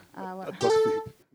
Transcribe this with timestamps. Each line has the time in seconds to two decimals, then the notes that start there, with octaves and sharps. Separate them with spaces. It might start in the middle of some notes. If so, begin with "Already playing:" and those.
0.61 G4
0.70 A4